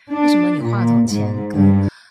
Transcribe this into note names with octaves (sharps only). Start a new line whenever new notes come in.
D4
A#2
G#2
G2